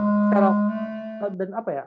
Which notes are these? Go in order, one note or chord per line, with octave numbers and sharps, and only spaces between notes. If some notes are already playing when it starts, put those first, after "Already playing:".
Already playing: G#3
A3